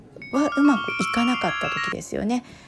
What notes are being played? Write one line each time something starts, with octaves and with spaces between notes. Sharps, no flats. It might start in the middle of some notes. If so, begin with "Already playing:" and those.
C#7
D6
F6
C#6
G7
D7
E6
F7
C7
G#6
E7
A#6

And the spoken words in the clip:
あはうまくいかなかった時ですよね